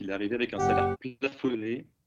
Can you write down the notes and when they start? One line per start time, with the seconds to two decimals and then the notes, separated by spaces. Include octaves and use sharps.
0.58 F#1 G4 F#5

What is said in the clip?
Il est arrivé avec un salaire plafonné,